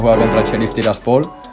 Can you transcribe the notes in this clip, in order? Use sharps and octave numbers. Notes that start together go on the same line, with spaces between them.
D3 G3 G#3 F4 G#4 B4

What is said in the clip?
juega contra el Sheriff Tiraspol